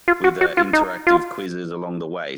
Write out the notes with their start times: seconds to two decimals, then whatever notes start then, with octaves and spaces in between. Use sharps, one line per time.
0.08 F4
0.24 F#4
0.41 F#4
0.57 F4
0.73 D#4
1.07 F4